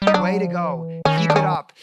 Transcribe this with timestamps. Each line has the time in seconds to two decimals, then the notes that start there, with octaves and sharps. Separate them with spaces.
0.02 G3
0.07 D#4
0.14 F#3 D4
0.44 F3
0.74 E3
1.05 D#3 C#4
1.18 E3
1.29 D#3 D4
1.36 C#4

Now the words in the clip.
Way to go. Keep it up.